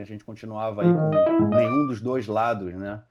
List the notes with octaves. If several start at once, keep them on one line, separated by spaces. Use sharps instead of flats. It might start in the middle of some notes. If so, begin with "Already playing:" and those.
F3
D#3
D#5
E4
G#2
D#5
D6